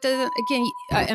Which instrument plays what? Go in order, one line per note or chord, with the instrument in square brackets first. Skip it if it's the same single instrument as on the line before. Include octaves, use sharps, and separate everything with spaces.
[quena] B5
[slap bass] D2 C3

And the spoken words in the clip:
doesn't, again, I,